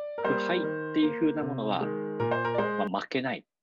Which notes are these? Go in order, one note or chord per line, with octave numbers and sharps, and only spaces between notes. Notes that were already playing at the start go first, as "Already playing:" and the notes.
Already playing: D5
A#4
G3 A#3 C5
D#3
A#3
C3
D#3 G#3
A#2 A#4
C5
A#4
D5
G#3 C5